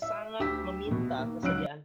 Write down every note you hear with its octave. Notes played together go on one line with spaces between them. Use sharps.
E5
D2 G4 G5 E6 B6
A#1 B2
D#3 A#3
C#2 F#3 D#4 E6 F#6 D7